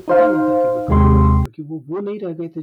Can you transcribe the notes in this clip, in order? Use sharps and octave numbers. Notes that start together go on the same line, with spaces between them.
D#4 C5 F5
D#2 C3 G#3 G4 C6